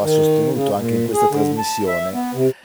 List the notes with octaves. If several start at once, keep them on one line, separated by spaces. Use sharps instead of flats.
D#3
C#3
A#2
G#4
D3
A5
E5
B3
C3